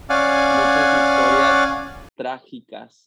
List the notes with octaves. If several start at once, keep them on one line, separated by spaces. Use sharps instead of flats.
C#4 D5 F5 F#5 G#5